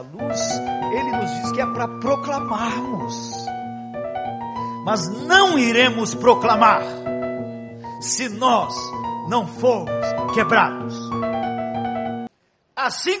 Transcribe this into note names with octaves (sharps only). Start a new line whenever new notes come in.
A#2 D5
E5
E5
B2 F#5
G5
B2 A#5
A#5
A#2 F#5
A#2 D6
D6
A#2
A#2 C#6
A#2 D6
C#6
C#6
B2 B5
B5
A#2 A#5
A#2 G5
F#5
A#2
B2 D5
E5
F#5
A#2 G5
A#5
A#2 B5
B2
B2
D6
B2
A#2
B2
B5
B2 E5
D5
E5
B2
B2 E5
E5
A#2
A#2
A#5
B2
A#2
B2 B5
C#6
A#2 B5
A#5
A#2
A#2
A#2 D5
E5
B2 B5
C#6
D6
B2
A#2
A#2 C#6
E5
G5
A#2 F#5
E5
A#2 G5
F#5
E5
A#2 F#5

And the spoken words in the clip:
luz, Ele nos diz que é para proclamarmos. Mas não iremos proclamar se nós não formos quebrados. Assim